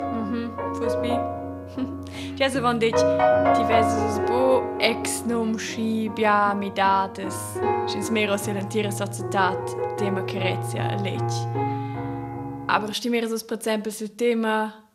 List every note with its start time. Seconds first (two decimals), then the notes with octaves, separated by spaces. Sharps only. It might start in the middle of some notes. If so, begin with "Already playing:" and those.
Already playing: F#2 C#5 F5
0.19 F#2
0.58 F#2 A#4 C#5
0.83 B4 D#5
0.97 F#2
1.03 D#5
1.10 C#5 F5
1.36 F#2
1.75 F#2
2.14 F#2
2.54 D#3
2.92 F#2 B4 D#5
3.19 D#5 F#5
3.32 F#2
3.45 C#5 F5
3.71 F#2 C#5 F5
3.97 G#4
4.11 G#3 F#4
4.23 G#4
4.38 A#4
4.49 G#3 G#4
4.76 G#4
4.89 F#2
5.02 G#4
5.28 F#3
5.67 G#2
6.06 A#3
6.46 A#3
6.84 A#3
7.23 G#2
7.55 F#4
7.63 A#3 G#4
8.02 G#2
8.41 A#2
8.81 A#2
9.20 F3 F#4
9.39 G#4
9.50 B4
9.58 G#3 F#4 A#4
9.78 G#4 B4
9.97 A#2 F#4 A#4
10.36 A#2
10.77 A#2
11.15 A#2
11.55 C#3 G#4
11.94 C#2
12.33 C#2
12.72 G#3